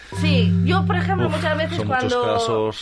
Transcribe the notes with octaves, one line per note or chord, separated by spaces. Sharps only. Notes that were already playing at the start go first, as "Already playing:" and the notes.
G2 F3